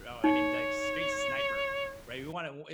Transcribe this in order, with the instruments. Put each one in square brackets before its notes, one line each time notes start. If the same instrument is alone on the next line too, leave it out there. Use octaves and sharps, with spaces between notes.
[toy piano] D#4 [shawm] C#5